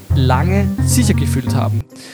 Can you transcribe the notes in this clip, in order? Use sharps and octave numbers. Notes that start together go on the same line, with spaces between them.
F2 C3 D#3
F3
G3
F2 C3 C4
A#3
G#3
A#3
G#2 A#3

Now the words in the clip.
lange sicher gefühlt haben.